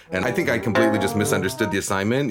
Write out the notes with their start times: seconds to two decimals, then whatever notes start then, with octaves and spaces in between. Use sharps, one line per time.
0.09 E3
0.25 G3
0.42 F#2
0.58 G3
0.75 C3 C#4
0.91 A#3
1.08 D3
1.24 C3
1.41 C3
1.57 D#4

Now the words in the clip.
And i think i completely just misunderstood the assignment.